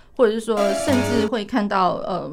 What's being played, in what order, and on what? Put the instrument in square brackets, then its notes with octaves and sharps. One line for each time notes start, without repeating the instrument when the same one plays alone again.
[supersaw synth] C#4 D5 F6 [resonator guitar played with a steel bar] E4 E5 F5
[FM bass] G2 [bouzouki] G#3 D#4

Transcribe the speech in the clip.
或者是说甚至会看到嗯。